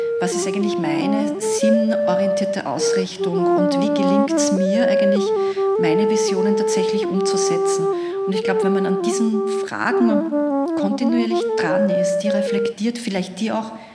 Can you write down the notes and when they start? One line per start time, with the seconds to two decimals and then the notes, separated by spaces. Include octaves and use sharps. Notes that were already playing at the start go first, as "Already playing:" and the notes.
Already playing: A#4
0.32 F4
0.42 G4
0.61 F4
0.81 E4
1.02 C#4
1.21 D4
1.35 G4
1.41 A4
1.60 C#5
1.74 D5
1.87 D5
2.79 A#4
3.19 G4
3.32 G4
3.38 F4
3.58 D4
3.72 C#4
3.85 D4
3.98 C#4
4.28 E4
4.37 D4
4.57 C#5
4.66 D5
4.75 C#5
5.16 G4
5.26 A4
5.36 G4
5.55 G4
5.75 A4
6.28 G4
6.35 A4
7.03 F4
7.14 G4
7.93 F4
8.13 G4
8.33 A4
8.42 A#4
8.53 A4
8.62 G4
9.00 F4
9.12 G4
9.31 G4
9.90 G4
10.00 F4
10.10 D4
10.21 E4
10.30 D4
10.50 C#4
10.66 F4
10.70 E4
10.80 D4
10.89 C#4
11.00 C#4
11.09 E4
11.19 F4
11.29 F4
11.40 A#4
11.49 A4
11.68 C#5
11.88 D5
12.24 D5
12.28 C#5
12.47 A#4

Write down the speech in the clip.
was ist eigentlich meine sinnorientierte Ausrichtung und wie gelingt es mir eigentlich, meine Visionen tatsächlich umzusetzen. Und ich glaube, wenn man an diesen Fragen kontinuierlich dran ist, die reflektiert, vielleicht die auch